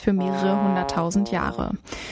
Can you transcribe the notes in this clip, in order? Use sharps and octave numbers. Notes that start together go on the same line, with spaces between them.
C#3
A#2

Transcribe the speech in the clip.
für mehrere hunderttausend Jahre.